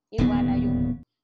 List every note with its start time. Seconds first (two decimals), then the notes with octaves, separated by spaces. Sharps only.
0.18 D1 D#2 C#3 B3